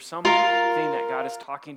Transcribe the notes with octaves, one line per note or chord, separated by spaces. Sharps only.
F4 A#4 F5